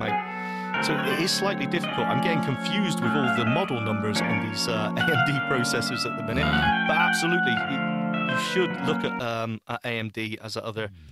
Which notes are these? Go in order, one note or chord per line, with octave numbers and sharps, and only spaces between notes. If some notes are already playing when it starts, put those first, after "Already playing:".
Already playing: F#3 B3
G#4
A4
D3 F#3 A3 C4 A#4
B4
C#5
C5
D5
C#5
D#5
F3 A3 C#4 D5
C#5
F#3 A3 C#4
F5
E5
D#5
D5
F3 A#3 C#4 C#5
D5
C#5
C#5
F#5
F5
D3 G3 A#3 C#4 F5
E5
F3 A3 C#4 F5
F#5
G#5
G5
G5
F#5
G5
F#5
D3 F3 A3 F5
E5
C5
B4
F#3 A#3 C#4
A#4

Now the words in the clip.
out. So it is slightly difficult. I'm getting confused with all the model numbers on these uh, AMD processors at the minute. But absolutely, you should look at, um, at AMD as another